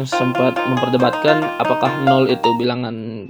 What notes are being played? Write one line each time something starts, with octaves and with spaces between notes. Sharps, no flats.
D#3 C4 D#4 F4
F4
D#3 C4 D#4 F4
G#4
D#3 A#3 D#4 C5
D#4
F4
D#3 A#3 D#4 F4
D#4
D#3 A#3 D#4 F4
F5
D#3 A#3
A#5